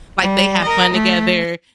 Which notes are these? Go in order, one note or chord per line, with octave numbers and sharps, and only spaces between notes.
G3
A#4 D#5
A3